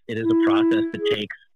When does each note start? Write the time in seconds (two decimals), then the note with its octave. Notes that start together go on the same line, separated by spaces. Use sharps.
0.21 E4
0.97 G#4